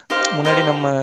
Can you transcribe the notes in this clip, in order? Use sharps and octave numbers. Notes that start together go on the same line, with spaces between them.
D#4 G4 C5 F5
D#4 G4 C5 F5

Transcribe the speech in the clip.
முன்னாடி நம்ம